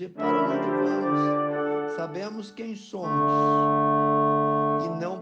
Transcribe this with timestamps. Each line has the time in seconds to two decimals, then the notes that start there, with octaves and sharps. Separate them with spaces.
0.18 D3 A3 C#4 A#4 E5 B5
0.47 D4 F4 G4 C5
1.02 D3 D5
1.48 A4 F#5
3.03 D3 A3